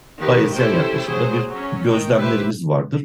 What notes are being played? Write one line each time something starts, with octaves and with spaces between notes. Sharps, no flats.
D#3 F3 G4 A#4 B4
C#4 E4 G4 A4 C5 G5
F#3 G#4 C5
F#3 C#4
D#3 G5
G4 B4 C5 E5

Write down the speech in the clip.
Bayezyen yaklaşımda bir gözlemlerimiz vardır.